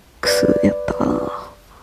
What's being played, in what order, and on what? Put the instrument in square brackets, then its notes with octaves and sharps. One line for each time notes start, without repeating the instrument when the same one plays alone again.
[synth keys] B4 D5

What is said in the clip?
X やったかな。